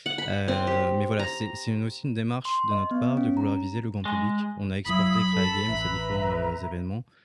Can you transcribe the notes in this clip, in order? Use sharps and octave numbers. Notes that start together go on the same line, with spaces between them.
F#5
B5
C4
G4
A#5
C6
D#5
B3
C#4
A#5
G#3
F1 F#3 E4 F5 B5 D#6
A4 A5
A1 B4 E5 A#5